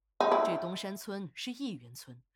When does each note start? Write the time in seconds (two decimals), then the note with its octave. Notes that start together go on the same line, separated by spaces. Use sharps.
0.20 D#4
0.32 E4